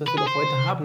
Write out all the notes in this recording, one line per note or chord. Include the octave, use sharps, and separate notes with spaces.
B4
G#4
C5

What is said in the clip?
was wir doch heute haben.